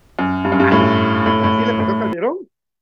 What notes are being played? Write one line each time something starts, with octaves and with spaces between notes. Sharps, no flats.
F#2
G2
F#2
G2
A2
A2
A2
A2